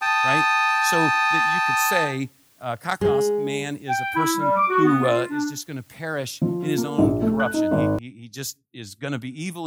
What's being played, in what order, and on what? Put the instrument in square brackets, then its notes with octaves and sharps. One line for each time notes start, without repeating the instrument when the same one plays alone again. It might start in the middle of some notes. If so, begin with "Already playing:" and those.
[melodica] G5 A5 D#6
[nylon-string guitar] G#3
[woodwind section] G5
E4
G3
D6
F#4
B3
F4
D4
[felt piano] F3
F4
A#3
A#1
A3
F#6
D#4
G#1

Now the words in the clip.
right? So that you could say, uh, kakos, man, is a person who uh, is just going to perish in his own corruption. He, he, he just is going to be evil.